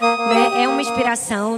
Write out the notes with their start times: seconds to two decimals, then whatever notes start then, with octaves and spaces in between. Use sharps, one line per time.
0.02 A#3 D#6
0.18 A#3
0.30 E6
0.35 G4 D#6
0.51 G4
0.67 A#3
0.83 A#3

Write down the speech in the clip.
né? É uma inspiração.